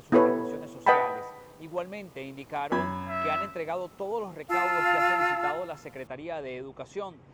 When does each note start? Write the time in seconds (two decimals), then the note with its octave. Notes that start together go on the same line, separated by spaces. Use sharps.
0.12 B3 E4 G4 A4 B4 C#5
0.86 B4 D#5 F#5 G5 A5 B5
2.72 F#2 B5 G#6
3.09 E5
4.49 F4 F5 A5 E6